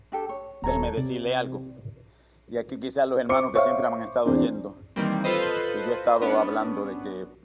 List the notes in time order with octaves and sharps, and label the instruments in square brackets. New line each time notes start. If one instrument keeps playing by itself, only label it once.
[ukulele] D4 G4 A4
C#5
[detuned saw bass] D#1 [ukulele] A4 C#5 A#5
[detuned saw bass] C3 [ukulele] D5
[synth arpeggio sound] C5 [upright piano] C#6 D6 C#7
[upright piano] C5 C#6 [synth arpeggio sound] C#5 E5 F5
[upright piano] E2 C4 D4
[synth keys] D#3 E3 G3 A#3 C4
F4 A4 B4 C5 D#5
B3 C#4 D4